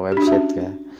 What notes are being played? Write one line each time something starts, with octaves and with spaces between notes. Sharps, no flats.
G4
D4
F#4
E5
C#4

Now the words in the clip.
website ya?